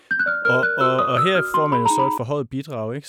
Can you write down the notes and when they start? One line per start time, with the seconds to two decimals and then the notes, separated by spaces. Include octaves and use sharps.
0.11 G6
0.19 F#6
0.26 D5 F6
0.45 A#4 F6
0.63 D5 F#6
0.81 F#4 E6
0.99 D5 D#6
1.17 D5 E6
1.35 F#4 F6
1.53 F#4 C6
1.72 G#4 B5
1.86 D#4 A#5
1.99 B5